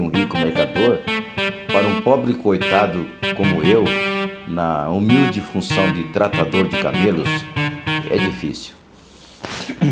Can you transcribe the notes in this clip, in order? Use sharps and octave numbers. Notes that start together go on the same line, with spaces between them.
A#3
C4
D4
C4
A3
G3
A3
G3
G3
D#3
F#3
G3
F#3
D#3
D#3
A3
G3
F#3
D#3
D3
D#3
F#3